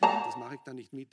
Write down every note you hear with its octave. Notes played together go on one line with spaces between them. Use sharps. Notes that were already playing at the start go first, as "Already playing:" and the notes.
A5 A#5